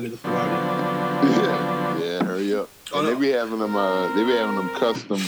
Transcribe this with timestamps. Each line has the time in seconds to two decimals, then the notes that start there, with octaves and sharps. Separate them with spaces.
0.24 D3 F3 F#3 B3 C4 D4
3.63 C4 A#4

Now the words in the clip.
get the fuck out of here. Yeah, yeah, hurry up. Oh, and no. they be having them. Uh, they be having them custom,